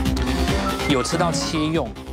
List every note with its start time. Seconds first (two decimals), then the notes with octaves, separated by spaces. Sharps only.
0.20 B2
0.33 F3
0.52 G3
0.65 E6
0.84 C7
1.00 D#6
1.12 E2
1.28 C#4
1.41 G#2
1.55 C#6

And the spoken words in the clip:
有车到切用，